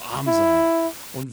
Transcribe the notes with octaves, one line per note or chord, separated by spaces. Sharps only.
E4